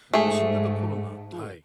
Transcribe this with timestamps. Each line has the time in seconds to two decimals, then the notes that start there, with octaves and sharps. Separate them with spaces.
0.14 G#2 A3 G#4